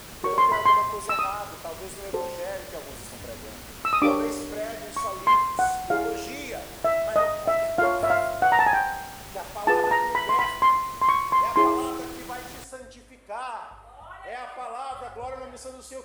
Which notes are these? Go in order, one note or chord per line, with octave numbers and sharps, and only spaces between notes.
F#4 A#4 C#5 C#6
C6
B5
C6
E6
D#6
F#4 A4 C5
E6
D#6
D4 G4 A#4 C#5 D6
C#6
C6
F#5
E4 G#4 C#5 F5
E5
D#5
E5
F4 A4 C#5 F5
E5
F5
F#5
A#5
A5
G#5
G5
F4 G#4 B4 A5
A5
A#5
B5
C6
B5
C6
C6
C#6
C6
E4 G#4 C#5 C6